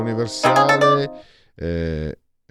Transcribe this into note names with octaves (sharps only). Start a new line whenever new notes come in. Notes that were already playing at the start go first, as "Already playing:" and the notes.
Already playing: C3 D#3
F3 A3 C4 D#4 E4
G#4
A4
D5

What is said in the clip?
universale, eh,